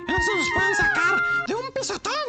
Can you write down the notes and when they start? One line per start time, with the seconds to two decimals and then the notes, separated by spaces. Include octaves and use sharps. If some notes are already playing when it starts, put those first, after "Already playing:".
Already playing: F4
0.08 A#5
0.30 C6
0.51 G#4 A#5
0.73 G#5
0.94 F5